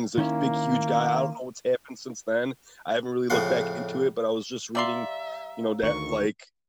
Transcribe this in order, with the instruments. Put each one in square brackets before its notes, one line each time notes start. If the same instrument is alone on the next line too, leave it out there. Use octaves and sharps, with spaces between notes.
[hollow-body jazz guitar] D#3 C#4 E4 [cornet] A#3
[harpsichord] F2 A2 C#3 F#5 C6
[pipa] G3 D5 C6 [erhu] E5 [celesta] F5 A#5 E6
[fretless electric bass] D2 D#3 [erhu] C#6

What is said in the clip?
He's a big, huge guy. I don't know what's happened since then. I haven't really looked back into it, but I was just reading, you know, that like